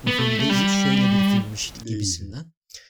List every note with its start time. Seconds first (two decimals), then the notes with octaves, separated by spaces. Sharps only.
0.07 B3
0.19 A3
0.40 A3
0.50 G3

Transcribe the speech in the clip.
o film değilmiş şöyle bir filmmiş gibisinden.